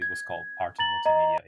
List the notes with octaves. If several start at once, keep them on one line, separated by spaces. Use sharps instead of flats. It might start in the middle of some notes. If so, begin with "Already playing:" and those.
G#6
A#5 A6 F#7
D#5 A#5